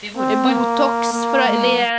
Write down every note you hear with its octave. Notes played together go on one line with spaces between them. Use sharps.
C4
A#3
A#3